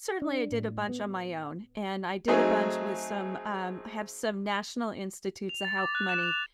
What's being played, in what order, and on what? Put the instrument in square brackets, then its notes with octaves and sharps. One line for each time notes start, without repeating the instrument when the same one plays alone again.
[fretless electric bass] D4
A2
B3
[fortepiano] F#3 A3 C4 D#4 G#4
[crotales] F7
A6
D6
F#6
E7
F7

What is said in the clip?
Certainly, I did a bunch on my own, and I did a bunch with some. Um, I have some National Institutes of Health money